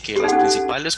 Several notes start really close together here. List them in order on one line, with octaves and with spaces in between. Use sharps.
G4 A4 D#4 F#5 C#4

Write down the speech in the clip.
que las principales